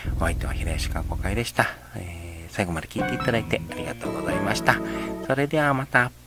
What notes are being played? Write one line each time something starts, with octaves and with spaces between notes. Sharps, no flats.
E1 B1
E1 C#3 F#3 D4 C5 F#5 C#6
G#1 E2 B2 E6
A#2 B3 D#4 B4
F#3 E4 A4 D#5
A1 E3 D4 C#5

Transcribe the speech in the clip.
お相手は平石観光会でした。えー、最後まで聞いていただいてありがとうございました。それではまた。